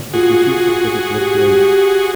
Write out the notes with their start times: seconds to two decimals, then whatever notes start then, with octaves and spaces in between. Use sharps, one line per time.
0.13 F4 F#4 G#4
1.18 G4